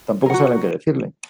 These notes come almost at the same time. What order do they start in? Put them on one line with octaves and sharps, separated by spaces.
G#4 A#4 F#5 F#4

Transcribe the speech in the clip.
Tampoco sabrán qué decirle.